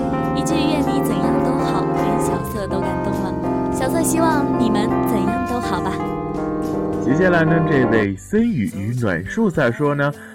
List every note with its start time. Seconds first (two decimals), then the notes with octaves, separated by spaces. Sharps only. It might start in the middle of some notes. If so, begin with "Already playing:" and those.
Already playing: D#2 C#3 F3 A#3 C4 A#4
0.12 D#2 C4
0.49 C#3 F3
0.87 D#2 G4
1.10 F4
1.23 C#3 F3
1.35 C#4
1.59 D#2 C4
1.96 C#3 F3 G#4
2.33 C2 C5
2.70 C3 F3
2.82 D#4
3.07 C2
3.44 C3 F3
3.80 C2
4.16 C3 F3
4.54 C2 F4
4.91 C3 F3 G4
5.27 G2 F4
5.63 D#3 G4
6.00 G2 G#4
6.37 D#3
6.73 G2
7.10 D#3
7.47 G2 F4
7.83 D#3 C#4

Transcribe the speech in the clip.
一句愿你怎样都好，连小色都感动了。小色希望你们怎样都好吧。接下来呢，这位森雨与暖树咋说呢？